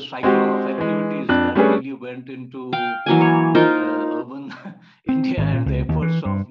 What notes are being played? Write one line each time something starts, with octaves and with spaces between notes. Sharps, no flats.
G#3 C4 F#4 G4
E3 G#3
F2 D4 F#6
G3 A3 C#4 D4 G#4 B4
F5 G5
E3 F#3 A#3 G#5
C#5
D#4 F4 A#4 C5
C4
G#1
A#2
C#2
D#2
E3
G2